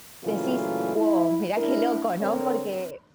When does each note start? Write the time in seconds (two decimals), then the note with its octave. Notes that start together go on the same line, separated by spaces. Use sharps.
0.23 A#2 C#3 E3 F#3 A3 F4
0.96 E4
1.56 D4 E4 A#4
2.21 D3 C4 A#4 C#5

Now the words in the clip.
decís, wow, mirá qué loco, ¿no? Porque